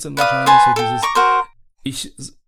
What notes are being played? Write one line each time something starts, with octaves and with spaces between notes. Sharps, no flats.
B4 D5 F5 D#6
B4 C5 G#5 A5
A4 G5
A#5 C#6 D6
F#4 A#4 C5